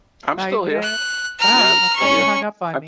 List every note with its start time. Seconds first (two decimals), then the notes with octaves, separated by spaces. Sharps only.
0.82 F#6
1.39 A#5 F6
1.96 C#4 C#6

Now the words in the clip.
I'm Are still here. there? Oh, Yeah, I'm I still here. hung up on I'm me.